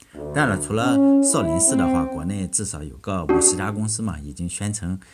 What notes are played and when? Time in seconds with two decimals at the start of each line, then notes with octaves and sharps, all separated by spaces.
0.14 D2
0.81 C#4
1.29 E4
1.67 C4
3.29 D4 F#4